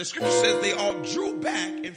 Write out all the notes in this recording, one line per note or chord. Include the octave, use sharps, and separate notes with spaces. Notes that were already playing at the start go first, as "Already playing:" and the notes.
D#4 F4 F#4 B4 D5 F5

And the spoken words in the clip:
the scripture says they all drew back and